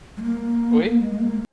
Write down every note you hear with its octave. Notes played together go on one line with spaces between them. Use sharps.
G#3
A#3
G#3
G#3
A#3